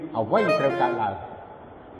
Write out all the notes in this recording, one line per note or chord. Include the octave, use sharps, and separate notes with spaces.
C5
D#5
D#5
F4